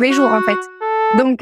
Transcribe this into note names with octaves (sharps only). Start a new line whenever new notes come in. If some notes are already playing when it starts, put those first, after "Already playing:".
F#4
A4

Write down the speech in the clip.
les jours en fait. Donc